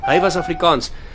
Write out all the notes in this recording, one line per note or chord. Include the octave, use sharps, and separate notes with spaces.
G5
F5
F#5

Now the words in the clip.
Hy was Afrikaans